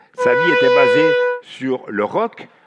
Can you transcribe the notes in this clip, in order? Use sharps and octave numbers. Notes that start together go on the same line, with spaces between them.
B4